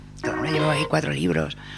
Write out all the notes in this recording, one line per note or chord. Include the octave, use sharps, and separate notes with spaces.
D#4 F#4
A#4 C5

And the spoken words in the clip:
cada una llevaba ahí cuatro libros.